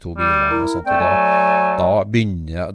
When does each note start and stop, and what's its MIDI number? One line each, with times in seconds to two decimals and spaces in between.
0.18 0.63 55
0.51 0.78 64
0.51 0.79 70
0.86 1.87 57
0.86 0.97 60
0.86 1.86 74
0.86 0.98 79
1.00 1.91 54
1.00 1.84 80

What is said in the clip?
to bilene og sånt. Og da, da begynner,